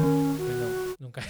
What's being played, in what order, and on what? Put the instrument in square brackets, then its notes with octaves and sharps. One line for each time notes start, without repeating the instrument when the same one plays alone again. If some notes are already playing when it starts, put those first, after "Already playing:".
Already playing: [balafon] D#3 [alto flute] C#4
[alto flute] F#4